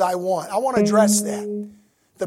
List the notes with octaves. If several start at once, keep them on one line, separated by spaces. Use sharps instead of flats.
G#3